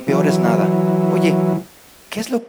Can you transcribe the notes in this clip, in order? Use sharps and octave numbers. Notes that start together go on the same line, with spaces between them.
E3 F#3